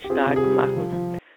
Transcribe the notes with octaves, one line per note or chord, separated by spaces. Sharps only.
G4
C4 F4 G#4
C3
G#4
G3 G4
C3
F3
F3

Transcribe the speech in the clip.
stark machen.